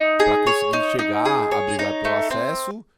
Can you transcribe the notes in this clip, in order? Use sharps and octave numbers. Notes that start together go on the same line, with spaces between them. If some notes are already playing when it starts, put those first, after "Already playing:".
Already playing: D#4
G#4
C#5
D#4
D#4
G#4
C#5
D#4
A3
C4